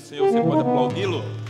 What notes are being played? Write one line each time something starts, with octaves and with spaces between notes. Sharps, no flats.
G4
A#3
E3
D#4
B3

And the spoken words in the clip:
Senhor, você pode aplaudi-lo,